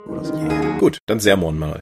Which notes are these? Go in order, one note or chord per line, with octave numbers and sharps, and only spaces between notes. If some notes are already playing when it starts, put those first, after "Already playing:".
Already playing: G#3
D#3
D#3
D#2
G#4
F#3
F#4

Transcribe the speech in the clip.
oder so. Yeah. Gut, dann Sermon mal.